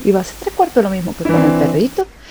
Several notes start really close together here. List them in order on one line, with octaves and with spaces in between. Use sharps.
E4 E3 D4 C4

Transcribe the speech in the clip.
Y va a ser tres cuartos lo mismo que con el perrito.